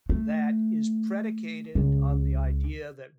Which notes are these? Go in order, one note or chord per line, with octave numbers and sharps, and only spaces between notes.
A3
C#2